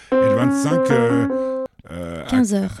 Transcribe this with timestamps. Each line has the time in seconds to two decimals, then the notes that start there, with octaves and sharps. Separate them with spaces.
0.12 C4
0.41 C#4
0.71 C4
0.90 A#3
1.10 C#4
1.30 C4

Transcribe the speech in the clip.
Et le 25 euh, euh, 15h.